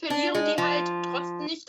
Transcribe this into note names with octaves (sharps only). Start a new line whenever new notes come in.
D4
G#3
F3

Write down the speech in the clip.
verlieren die halt trotzdem nicht,